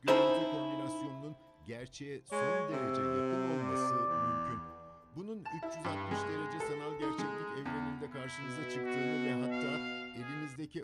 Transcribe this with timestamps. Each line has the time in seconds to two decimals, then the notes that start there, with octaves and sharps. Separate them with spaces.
0.08 C#4 D#4 E4 C5 A5
2.32 G#3 C#5
2.73 C3 E5
3.61 D5
4.09 E2
5.45 A5
5.62 E4
5.84 G2
6.11 G#3
6.60 A4
7.02 D#4
7.18 G#3
7.65 E2
8.12 E4
8.41 B2
8.85 F#4
9.52 F5
10.20 G#4